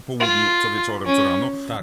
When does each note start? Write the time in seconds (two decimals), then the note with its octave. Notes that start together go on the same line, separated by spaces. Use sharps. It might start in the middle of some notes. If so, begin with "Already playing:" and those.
0.20 F4
1.06 C#4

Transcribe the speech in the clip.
południu, co wieczorem, co rano, Tak.